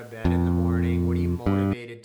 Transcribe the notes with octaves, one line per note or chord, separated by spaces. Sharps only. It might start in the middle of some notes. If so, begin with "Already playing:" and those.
F2
G2